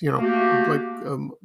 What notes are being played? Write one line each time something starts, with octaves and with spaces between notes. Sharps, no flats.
A3 A#3 F#4 G4